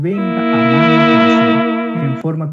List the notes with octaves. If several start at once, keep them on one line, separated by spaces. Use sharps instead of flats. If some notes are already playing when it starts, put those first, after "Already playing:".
A#3 E4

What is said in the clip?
venga a mano para hacer, en forma